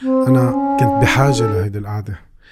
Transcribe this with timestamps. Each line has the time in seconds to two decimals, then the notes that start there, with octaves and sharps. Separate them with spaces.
0.01 C4
0.27 C4
0.52 C#4
1.03 D#4
1.20 C#4
1.37 A4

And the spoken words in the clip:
أنا كنت بحاجة لهيدي القعدة.